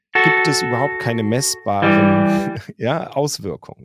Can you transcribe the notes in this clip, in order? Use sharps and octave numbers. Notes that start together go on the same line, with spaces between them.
F#4 A4
E3 G3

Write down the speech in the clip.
gibt es überhaupt keine messbaren ja, Auswirkungen.